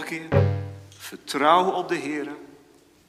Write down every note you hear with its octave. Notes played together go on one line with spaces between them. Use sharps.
G2 C#3